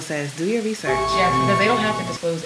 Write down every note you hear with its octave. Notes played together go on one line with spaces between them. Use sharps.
A1 B2 G4 E5 G#5 C#6